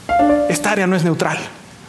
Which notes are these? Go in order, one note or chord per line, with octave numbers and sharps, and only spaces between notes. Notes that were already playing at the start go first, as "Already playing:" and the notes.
F5
D4
D5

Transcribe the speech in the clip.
Esta área no es neutral.